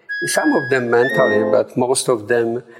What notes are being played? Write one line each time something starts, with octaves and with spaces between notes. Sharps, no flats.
G#6
A6
A3 C4 F4 G#4 C5 A#6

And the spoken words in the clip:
Some of them mentally, but most of them